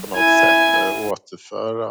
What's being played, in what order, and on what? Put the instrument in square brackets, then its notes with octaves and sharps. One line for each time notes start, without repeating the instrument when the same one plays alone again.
[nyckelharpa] E4 G#5